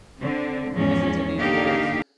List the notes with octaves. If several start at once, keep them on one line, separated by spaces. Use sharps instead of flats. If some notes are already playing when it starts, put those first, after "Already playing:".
D3 C4
E2 G#2 F3 C#4
D3 A#3 D#4 G4 F5